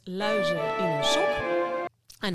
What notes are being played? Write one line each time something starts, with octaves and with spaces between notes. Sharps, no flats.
D5
A4 E5
D5 G#5
F4 C5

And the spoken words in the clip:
luizen in een sok. En